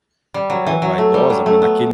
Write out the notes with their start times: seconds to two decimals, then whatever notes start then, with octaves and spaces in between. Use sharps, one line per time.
0.34 G3
0.50 F#3
0.66 E3
0.82 F#3
0.98 A3
1.14 G3
1.30 F#3
1.46 A3
1.62 B3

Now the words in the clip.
é, vaidosa, mas naquele